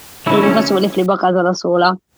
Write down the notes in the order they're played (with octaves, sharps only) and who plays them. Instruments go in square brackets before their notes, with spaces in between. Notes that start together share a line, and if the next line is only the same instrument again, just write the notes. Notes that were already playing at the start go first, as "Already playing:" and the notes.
[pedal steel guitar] D3 F#3 A3 C#4 E4
C#4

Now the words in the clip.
e mi facevo le flebo a casa da sola